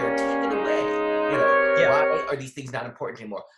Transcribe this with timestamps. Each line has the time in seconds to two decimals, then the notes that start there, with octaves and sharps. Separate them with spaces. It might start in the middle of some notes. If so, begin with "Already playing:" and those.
Already playing: G3 A#3 C#4
0.49 C#3 G#3 D#4
1.31 C4 G4 A#4 C#5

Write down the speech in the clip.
are taken away. You know, Yeah. why are these things not important anymore?